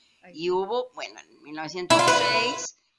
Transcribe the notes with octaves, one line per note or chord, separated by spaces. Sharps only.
E4
F4
B4